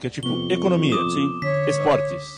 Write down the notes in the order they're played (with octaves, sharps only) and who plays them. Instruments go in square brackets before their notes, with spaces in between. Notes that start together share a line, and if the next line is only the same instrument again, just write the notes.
[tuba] F2 [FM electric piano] C3 B3 [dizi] C#6 [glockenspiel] G7
[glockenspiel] D6 D#6 E7
[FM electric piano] D3 [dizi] C#5 [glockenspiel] B6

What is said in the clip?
que é tipo economia, Sim. esportes.